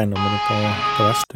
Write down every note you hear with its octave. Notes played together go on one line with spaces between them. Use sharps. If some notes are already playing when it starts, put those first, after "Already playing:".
C2 G#4